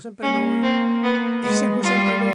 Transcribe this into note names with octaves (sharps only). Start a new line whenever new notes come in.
A#3 C#4
C4
B3
G#3 B3
G3 F4